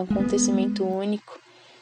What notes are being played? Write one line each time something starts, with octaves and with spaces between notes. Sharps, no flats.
G#3 A3 B3